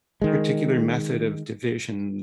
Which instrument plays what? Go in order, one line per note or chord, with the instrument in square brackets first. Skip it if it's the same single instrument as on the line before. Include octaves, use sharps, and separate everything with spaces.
[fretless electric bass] D#3 G#3